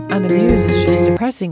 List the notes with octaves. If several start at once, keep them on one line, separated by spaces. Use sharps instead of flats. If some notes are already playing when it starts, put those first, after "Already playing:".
Already playing: A#2 D#4
G#4
F3
F#2 G#4
G#4
F3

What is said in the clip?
on the news is just depressing,